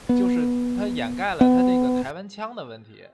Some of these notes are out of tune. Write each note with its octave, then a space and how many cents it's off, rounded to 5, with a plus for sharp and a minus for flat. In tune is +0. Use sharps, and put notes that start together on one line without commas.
B3 -15
B3 +30